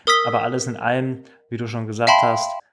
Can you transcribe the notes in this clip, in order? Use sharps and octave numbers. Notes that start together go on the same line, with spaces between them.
A#4 D#6 E6 B6 G7
E5 F5 G5 A5 B5 C6